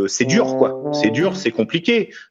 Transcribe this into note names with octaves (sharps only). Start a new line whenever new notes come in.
C3
D3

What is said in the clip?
c'est dur, quoi. C'est dur, c'est compliqué.